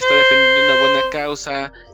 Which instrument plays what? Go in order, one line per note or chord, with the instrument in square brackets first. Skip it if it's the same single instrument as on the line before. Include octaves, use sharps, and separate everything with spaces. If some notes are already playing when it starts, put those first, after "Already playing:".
[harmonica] C5